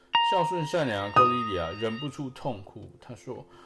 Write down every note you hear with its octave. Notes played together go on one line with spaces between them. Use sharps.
A#5
D#6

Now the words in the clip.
孝顺善良的寇蒂利亚忍不住痛哭，他说